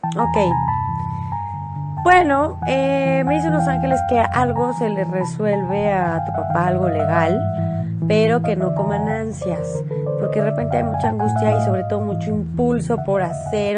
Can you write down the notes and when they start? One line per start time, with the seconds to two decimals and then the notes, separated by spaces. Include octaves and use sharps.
0.03 E3 G5 A5
0.19 G#5 A#5
0.24 E2
0.35 A5 B5
0.47 C3 G#5 A#5
0.68 G2 A5 B5
0.89 E3
1.12 G2
1.32 F2 G#5 A#5
1.54 D3
1.76 D3
1.97 F2 G5 A5
2.19 F2
2.41 F2
2.62 E3 F#5 G#5
2.84 E3
3.05 E3
3.27 E2 F#5 G#5
3.49 E3
3.59 F5 G5
3.69 E2
3.91 F#2 F5 G5
4.14 F#2
4.35 C#3
4.56 E3 G#5 A#5
4.78 E3
4.99 E3
5.21 C3 A5 B5
5.43 C3
5.53 G#5 A#5
5.64 F2
5.69 G5 A5
5.85 D#3 F5 G5
6.02 F#5 G#5
6.07 G2
6.18 F5 G5
6.29 G2
6.34 E5 F#5
6.50 D#3 F5 G5
6.66 E5 F#5
6.72 G2
6.83 D#5 F5
6.94 G2
6.99 E5 F#5
7.15 E3 E5 F#5
7.36 G#2
7.58 E3
7.80 A2
8.02 E3
8.24 E3
8.44 F2 D#5 F5
8.60 D5 E5
8.66 D3
8.76 G#5 A#5
8.87 F2
8.93 F#5 G#5
9.09 C#3 F5 G5
9.30 E3
9.41 C5 D5
9.53 E3 A#4 C5
9.74 D3 A#4 C5
9.91 A4 B4
9.96 D3
10.07 C5 D5
10.17 D3
10.23 C#5 D#5
10.39 D3 D5 E5
10.60 F#2
10.71 F5 G5
10.82 F#2
10.94 G#5
11.03 A2 G5 A5
11.20 F#5 G#5
11.26 A2
11.36 E5 F#5
11.47 A2 D#5 F5
11.68 G#2
11.89 G#2
12.12 E3
12.34 E2
12.54 E3
12.77 C#3
12.98 D3 E5 F#5
13.14 D#5 F5
13.20 F2
13.30 E5 F#5
13.41 F2
13.46 F#5 G#5